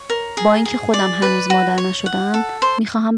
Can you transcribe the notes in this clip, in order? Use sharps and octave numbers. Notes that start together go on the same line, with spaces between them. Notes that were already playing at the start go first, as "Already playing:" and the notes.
Already playing: C#5
A#4
G#4
G#4
D5
B4
F#4
C#5
F#5
A4
C5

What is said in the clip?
با اینکه خودم هنوز مادر نشدم می‌خواهم